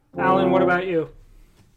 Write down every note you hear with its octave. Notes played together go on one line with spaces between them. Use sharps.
F2 D3 F3 C4 F4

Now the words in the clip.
Allan, what about you?